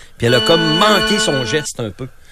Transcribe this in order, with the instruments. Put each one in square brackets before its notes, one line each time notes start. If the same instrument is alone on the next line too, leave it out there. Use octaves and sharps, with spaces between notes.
[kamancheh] A3 F#6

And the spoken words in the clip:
puis elle a comme manqué son geste un peu.